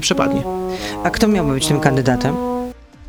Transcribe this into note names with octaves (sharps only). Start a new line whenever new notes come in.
C#4
F#3
G#2
A3
D#3
B3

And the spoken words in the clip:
przepadnie. A kto miałby być tym kandydatem?